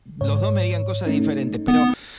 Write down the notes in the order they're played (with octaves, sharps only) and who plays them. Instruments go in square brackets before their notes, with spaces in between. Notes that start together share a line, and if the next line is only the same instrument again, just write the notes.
[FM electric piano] G#2 C#5
A3 C#4 D#4
[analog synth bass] B3